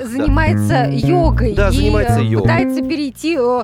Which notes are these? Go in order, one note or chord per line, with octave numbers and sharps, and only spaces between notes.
G1
G#2
C#3
C#3
A#1
D#1
A2
A#2
C4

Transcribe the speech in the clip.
да. занимается йогой Да, и занимается йогой. пытается перейти э,